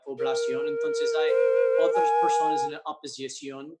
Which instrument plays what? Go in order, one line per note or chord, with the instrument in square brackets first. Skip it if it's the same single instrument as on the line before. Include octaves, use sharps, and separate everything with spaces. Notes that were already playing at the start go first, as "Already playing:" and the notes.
[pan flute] A#4
[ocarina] C5
G#5